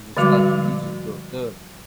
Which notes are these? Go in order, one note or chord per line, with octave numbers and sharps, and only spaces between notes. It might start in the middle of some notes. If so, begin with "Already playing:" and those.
D3 F3 G3 G#3 F#4 D6